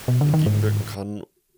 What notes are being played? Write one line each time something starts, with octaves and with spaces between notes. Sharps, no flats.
B2
D3
D#3
G#2